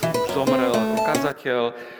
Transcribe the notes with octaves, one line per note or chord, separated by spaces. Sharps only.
E3
B4
F#2
C4
A3
A5
C#4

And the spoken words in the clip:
už zomrel ako kazateľ,